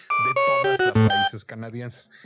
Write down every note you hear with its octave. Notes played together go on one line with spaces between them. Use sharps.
D6
C#5
G4
F#4
A2
G5